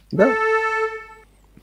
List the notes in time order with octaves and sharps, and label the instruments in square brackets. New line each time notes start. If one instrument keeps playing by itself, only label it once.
[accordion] A4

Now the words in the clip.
Да.